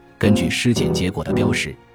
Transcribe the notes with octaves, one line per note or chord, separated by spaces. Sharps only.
A#2 G3 C4
E2 B2 G3
E2 B2 G3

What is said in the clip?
根据尸检结果的标识，